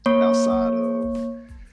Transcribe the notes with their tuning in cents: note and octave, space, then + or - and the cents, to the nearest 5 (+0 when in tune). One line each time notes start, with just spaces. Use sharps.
A#3 +5 C#5 -20 C#6 -10